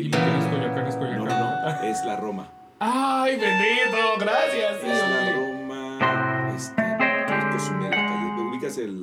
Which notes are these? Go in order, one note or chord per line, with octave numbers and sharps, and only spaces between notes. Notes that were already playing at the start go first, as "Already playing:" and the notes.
A#2 C#3 E3 A#3 B3
F#4 A5
A#4 A5
C#5 D#5
G4 D5
A2 C3 C4 F#4 C6
A3
C4 G#4 C5 C#5 D#5 G5
D3 G#3 G4
G#3 F#5